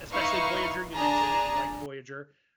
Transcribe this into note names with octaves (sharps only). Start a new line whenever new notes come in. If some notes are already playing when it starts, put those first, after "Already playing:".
D#4 E4 B4 F5 C#6
D4 G#4 A5 A#5